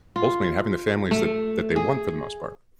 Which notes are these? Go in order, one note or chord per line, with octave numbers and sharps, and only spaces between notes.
F4
A3
G#4